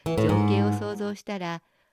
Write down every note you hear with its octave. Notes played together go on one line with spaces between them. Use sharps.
E3
A2
G#2